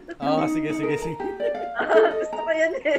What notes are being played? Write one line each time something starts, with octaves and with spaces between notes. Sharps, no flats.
C#4
D#4
D#4
A#4
A#5
G4
D5
F5
D#5
A4
D#5
A#5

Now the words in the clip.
Oo, sige, sige, sige. Gusto ko yan eh.